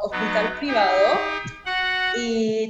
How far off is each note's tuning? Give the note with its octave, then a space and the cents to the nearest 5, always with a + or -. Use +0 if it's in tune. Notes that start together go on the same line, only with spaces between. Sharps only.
F#3 +0 B3 +5 D#4 -35
D#4 +25 G4 +45
F#4 -5 F#5 +0